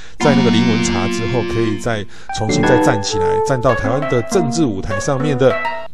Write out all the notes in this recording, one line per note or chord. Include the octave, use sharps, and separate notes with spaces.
F#3 A#3 B3 F4 A#5
G5
D#2 D3 F#3 C7
D#4 G4 B4 F#5 A5 G#6
A4
C#5
C4
E5
A#3
C#5
B3
E5
A#5